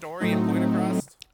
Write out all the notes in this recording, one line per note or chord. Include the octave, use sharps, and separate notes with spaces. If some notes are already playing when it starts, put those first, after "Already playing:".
A2 F#3 A3 C4 D#4